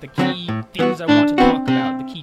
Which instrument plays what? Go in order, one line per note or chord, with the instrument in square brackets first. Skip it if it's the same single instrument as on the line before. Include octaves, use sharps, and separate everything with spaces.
[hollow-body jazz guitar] D3 F#3 C4 F#4
A2
E3 B3 F#4
[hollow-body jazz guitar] A2 [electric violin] D4
[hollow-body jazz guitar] E3 B3 F#4 [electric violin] C4
[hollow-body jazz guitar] C3 [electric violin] C4